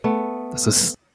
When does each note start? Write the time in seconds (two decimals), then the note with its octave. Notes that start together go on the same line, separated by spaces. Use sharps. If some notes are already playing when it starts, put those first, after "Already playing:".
0.04 A3 B3